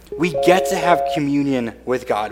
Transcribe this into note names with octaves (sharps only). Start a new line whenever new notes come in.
G#4
C#5 F5
G#4
C#5 F5